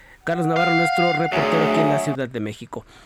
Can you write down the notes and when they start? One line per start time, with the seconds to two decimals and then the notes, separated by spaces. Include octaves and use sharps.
0.24 F#5
0.56 F5
1.32 D2 F#3 G#4 E5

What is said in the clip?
Carlos Navarro, nuestro reportero aquí en la Ciudad de México.